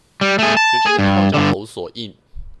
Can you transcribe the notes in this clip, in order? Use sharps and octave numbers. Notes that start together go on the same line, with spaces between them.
G3
A3 G#4
A5
G#4
G2
G2 D3